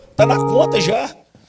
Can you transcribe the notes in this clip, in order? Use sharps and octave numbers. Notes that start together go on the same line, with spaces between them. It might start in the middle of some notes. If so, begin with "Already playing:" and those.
C#3 G#4 A#4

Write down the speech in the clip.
está na conta já.